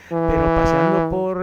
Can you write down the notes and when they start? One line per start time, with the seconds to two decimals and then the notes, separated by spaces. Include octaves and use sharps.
0.12 E3